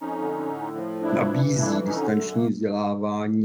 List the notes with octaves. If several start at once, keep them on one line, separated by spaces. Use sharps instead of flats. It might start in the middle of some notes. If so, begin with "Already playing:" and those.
Already playing: F2 C#4 D#4
D3
A2
F3
G2 D4 E4
E3
F2 D4 E4
D3 C#4 D#4
F#2 A3
A#3